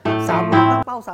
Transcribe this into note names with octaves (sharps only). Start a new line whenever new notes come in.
A2 A3
F3 A3
A2 C4 E4